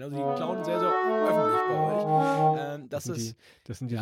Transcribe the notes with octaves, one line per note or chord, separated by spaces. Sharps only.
C#3
B3
A3
D#4
A4
F#4
A3
D#4
A4
F#4
D#3
G#3
D#3
C#4
D#3